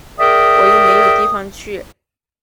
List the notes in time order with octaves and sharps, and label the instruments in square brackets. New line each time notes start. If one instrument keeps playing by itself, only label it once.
[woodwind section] G#4 A#4 D5 E5 G5 D#6